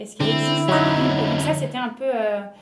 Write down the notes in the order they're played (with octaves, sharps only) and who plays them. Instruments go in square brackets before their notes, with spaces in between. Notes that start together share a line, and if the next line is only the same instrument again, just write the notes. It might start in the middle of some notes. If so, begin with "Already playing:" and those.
[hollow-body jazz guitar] D3 [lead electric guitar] C4 [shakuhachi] E4
[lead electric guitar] F2 C#4 [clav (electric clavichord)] F#3 D#4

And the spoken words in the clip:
Est-ce qu'elle existe? Mm. Et donc ça, c'était un peu, euh,